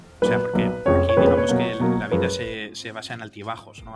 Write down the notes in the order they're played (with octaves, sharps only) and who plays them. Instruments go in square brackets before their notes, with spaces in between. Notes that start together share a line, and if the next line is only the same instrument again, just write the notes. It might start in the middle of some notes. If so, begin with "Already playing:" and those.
[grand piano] B1 A#2 F#3 [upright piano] B4
[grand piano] B1 A#2 F#3
[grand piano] F1 F2 F3 G#3 C#4 [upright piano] C#5
[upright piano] C#5
[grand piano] F1 F2 F3 G#3 C#4 [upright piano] B4
[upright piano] B4
C#5
[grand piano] B2 F#3 A#3
B2 F#3 A#3
[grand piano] F#2 F3 G#3 [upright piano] B4